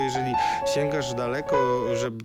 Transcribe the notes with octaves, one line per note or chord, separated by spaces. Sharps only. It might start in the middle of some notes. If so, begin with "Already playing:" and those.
Already playing: G#5 A5
F#5
A5
G#5
C#5
C#5
B4
C#5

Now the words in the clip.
jeżeli sięgasz daleko, żeby